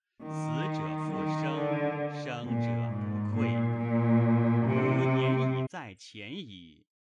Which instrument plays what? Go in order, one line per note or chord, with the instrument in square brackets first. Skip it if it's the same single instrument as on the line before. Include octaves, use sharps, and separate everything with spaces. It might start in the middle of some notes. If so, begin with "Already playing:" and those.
[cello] D#3
D#3
D3
A#2
G#2
A#2
A#2
C3